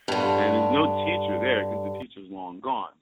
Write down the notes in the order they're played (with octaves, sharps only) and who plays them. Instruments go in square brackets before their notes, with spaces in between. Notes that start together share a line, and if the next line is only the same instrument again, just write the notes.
[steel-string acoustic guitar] G2 D3